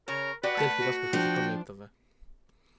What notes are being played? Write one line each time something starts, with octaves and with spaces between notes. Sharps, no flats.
C#3 A#4 C#5
F#4 G4 B4 D5 F#5
A3 A5
F#4
F3 D4 G5